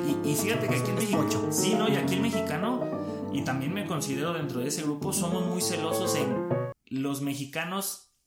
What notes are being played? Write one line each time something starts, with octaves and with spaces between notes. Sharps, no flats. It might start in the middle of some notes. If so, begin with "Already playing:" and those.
Already playing: F3
G#2
A3
G#2
B2 E5
B2
G#3
G#3
G#2
A3
D#3
F#3
G#3 F5
C#3
F#2
F#2
A3 E5
A3
F#3 D#5
D#3 D#5
G2 D5
A3
G2
E3
E3
G2
E3
G#3
F3
F3
F3
A3
D3
D3
F2
G3
A3 C#5
A3
A2
A2
A2 C#5
A2 C5
G#3 B4
C5
F3
B2 C#5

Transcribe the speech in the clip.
Y, y fíjate que aquí el mexicano. Sí, no, y aquí el mexicano, y también me considero dentro de ese grupo, somos muy celosos en los mexicanos